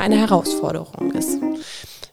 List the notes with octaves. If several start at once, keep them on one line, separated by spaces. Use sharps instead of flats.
C#4 F4
C#4
D#4 G4
C#4 F4
C4 D#4
C#4 F4
C4 D#4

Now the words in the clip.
eine Herausforderung ist.